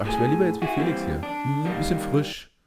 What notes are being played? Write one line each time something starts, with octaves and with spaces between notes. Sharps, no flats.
A2 G#4 G#5
E4 F#4 G#4
E3 G3 A#3 C4
D4
D#3 G3 A#3